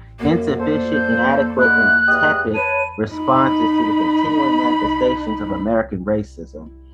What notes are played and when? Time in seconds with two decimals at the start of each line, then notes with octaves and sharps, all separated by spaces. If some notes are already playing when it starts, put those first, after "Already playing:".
0.19 F#2 A#3
0.59 D4 A4 C5
0.93 G6
1.59 D3 G#3 E4 F#6
2.08 E2 G4 D#6
2.55 B4 C#5 A5 D#7
3.11 D#4 B5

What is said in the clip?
insufficient, inadequate, and tepid responses to the continuing manifestations of American racism,